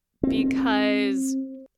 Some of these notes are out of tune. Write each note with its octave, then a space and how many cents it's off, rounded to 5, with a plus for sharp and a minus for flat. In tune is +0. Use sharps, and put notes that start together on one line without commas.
C4 +30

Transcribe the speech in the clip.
because,